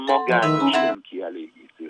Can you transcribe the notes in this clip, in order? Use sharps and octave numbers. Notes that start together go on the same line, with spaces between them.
A4 F#5 C6
F3 E5 C6
D#3 D#4 B4 E5
C#4 A#5
C4 E4 E5 F#5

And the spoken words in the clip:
magányos, önkielégítő